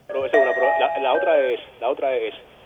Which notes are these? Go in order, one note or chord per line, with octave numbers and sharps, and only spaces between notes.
D5
E5
G#5
C#5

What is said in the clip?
Pero esa es una, pero la, la otra es, la otra es